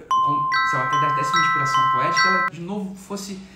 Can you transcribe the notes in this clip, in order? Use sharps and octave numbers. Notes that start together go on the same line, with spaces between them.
C6
E6 G6 B6
C6
E6 G6 B6
C6
E6 G6 B6